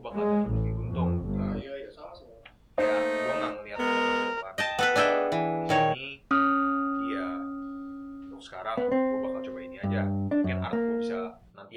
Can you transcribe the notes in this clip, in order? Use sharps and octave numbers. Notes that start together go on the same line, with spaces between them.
G#3
A1
F2
G1
A3 A#3 D#4 C5
G#3 B3 A#4
D#5 G5 A5
B3 A4 B4
D4 G#4 A4 E5 G5
E3
A#2 D#3 C#5
C#4 D#6 F6
B3
C4
G2
D4
F#2
A#3